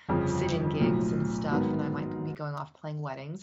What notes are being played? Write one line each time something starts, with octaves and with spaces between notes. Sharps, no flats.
G1 F2 C#3 F3
B1 A2 F3
G#2 D#3 F#3 B3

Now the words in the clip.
sit in gigs and stuff. And I might be going off playing weddings.